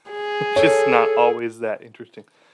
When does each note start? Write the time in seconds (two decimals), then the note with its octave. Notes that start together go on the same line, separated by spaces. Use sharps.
0.11 G#4
0.56 A4 C#5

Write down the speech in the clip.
which is not always that interesting.